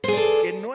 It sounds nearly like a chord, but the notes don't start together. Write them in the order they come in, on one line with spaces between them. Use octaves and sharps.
C5 G#4 D5 A4